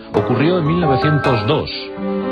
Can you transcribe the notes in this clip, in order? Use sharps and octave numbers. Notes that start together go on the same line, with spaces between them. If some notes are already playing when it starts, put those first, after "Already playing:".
G#2 A3 D4
B3
E2 C#6
D#2 D5 G5
G2 G#3 E6 G6
D#2 G#3 C4 A#5 D#7